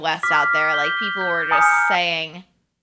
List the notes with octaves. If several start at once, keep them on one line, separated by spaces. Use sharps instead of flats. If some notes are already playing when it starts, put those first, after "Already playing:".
D6 F6 B6
G6 G7
G6
G#5 A#5 D#6 F6 G6 C#7